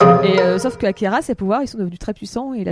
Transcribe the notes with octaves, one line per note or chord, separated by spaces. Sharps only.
F2 C#3 F3 G#4
A#4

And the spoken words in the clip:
Et euh, sauf que Akira, ses pouvoirs, ils sont devenus très puissants et il a